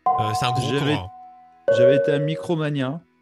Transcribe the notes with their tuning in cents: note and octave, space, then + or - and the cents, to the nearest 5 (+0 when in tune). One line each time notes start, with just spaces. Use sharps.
F#5 +0 C6 -15
A#4 +5 C#5 +0